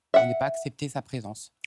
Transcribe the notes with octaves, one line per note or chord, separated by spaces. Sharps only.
E5 F#5